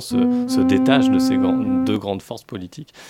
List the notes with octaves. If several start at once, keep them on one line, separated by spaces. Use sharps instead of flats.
B3
C4
C4